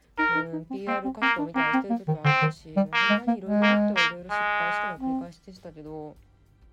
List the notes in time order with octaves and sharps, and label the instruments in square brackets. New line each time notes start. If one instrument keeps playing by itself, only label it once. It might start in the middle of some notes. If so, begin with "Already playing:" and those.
[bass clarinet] D#4 [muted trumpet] A#4
[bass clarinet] D#4
D#4
C4
[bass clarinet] A#3 [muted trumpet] C4
[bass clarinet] C4
[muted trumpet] A#3 [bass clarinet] C4
[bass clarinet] D4
[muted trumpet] A#3 [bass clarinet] C4
[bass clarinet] C4
A#3
D#3
[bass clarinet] D3 [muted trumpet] C4
[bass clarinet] D#3
G3
[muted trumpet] A#3
[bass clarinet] G#3
A#3
G#3
[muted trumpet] A#3
A#3
G#3
[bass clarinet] C4